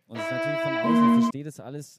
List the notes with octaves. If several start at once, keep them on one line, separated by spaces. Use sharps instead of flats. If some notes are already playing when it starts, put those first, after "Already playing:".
E4
A#3 C6